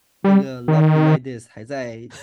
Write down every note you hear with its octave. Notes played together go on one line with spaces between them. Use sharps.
G3
D#3